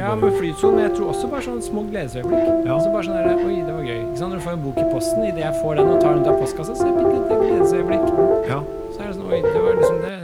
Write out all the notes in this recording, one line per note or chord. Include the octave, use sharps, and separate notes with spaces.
G4
G4
F4
F4
E4
E4
F4
E4
G4
F4
E4
F4
G4
F4
E4
G4
F4
A4
G4
F4
G4
E4
F4
G4
A4
C5
A#4
A4
A#4
A#4
C5